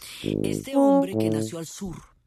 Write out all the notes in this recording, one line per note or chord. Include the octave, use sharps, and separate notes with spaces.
G#1
C#4
A2